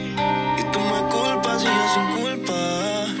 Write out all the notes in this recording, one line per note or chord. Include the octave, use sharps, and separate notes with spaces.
D4 A#5
G4
F#5 A#5 C6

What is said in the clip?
Y tú me culpas y yo sin culpa.